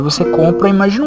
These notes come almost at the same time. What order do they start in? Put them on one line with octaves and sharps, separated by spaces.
B3 A#4 F4